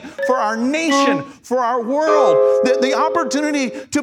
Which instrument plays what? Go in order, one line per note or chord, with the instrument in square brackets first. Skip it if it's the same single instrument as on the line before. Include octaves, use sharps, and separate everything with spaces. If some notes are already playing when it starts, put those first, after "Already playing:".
[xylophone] C#5 A6
[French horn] C#4 [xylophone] C#6 B6 F#7
[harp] F#4 G#4 C5 E5 C6 D6